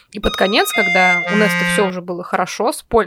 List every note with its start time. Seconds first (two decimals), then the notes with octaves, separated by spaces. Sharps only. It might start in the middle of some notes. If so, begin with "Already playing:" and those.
0.23 D#6
0.73 F5
1.25 F3